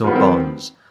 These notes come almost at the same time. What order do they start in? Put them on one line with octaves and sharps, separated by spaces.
F3 B3 G3 D#3 C4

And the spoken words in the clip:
or bonds.